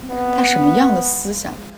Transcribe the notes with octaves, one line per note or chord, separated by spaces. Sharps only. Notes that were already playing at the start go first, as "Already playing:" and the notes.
B3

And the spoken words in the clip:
他什么样的思想？